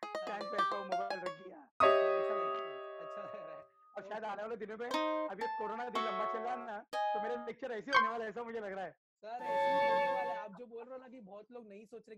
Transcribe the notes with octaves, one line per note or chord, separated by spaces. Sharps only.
G#4
D#5
G#4
D5
G4
C5
F5
G#5
C#5
G4 C#5 D#5 E5 C#6 D#6
D#4 C5
A5
F#4 A4 C#5 E5
D#5 G#5
C6 C#6 G6
C#5 A5